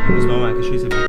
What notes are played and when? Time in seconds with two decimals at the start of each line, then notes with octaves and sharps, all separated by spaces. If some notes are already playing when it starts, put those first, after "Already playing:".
Already playing: A3 C4 D#4 A#4
0.09 F#3
0.91 D#4 A#4